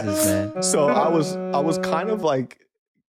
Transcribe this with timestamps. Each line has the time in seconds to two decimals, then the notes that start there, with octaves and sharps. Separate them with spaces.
0.07 D#4
0.56 F#3
0.88 B3
0.95 G#3
1.02 F#3